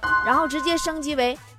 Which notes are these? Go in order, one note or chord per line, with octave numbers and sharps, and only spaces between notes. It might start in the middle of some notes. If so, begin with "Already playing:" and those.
C6 F#6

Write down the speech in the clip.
然后直接升级为。